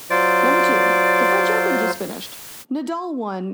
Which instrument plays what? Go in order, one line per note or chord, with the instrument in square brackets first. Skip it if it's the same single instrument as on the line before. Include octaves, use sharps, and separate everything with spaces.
[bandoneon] F#3 F4 C5 [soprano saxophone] D5